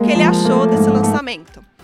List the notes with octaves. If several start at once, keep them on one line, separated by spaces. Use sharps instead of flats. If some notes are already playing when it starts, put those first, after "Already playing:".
Already playing: G#3 A#3
F3
A3 A#3
G#2
A3